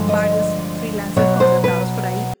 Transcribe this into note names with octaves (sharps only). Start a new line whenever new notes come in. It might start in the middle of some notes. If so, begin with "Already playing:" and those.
Already playing: G2 D3 F3 G#3
D#5
B2 F#3 C#5
C5
B4